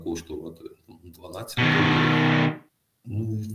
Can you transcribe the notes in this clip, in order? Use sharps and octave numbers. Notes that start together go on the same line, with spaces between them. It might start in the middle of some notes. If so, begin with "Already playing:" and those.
B2 D#3